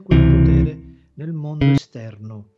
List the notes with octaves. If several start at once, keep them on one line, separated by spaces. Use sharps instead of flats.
C#2 C3 E3
C#3